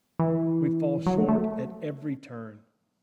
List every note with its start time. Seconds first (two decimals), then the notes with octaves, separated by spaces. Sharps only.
0.19 E3
1.06 F#3
1.18 A3
1.28 A3